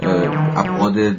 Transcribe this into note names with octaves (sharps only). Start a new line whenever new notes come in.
E3
D3
D#3
F#3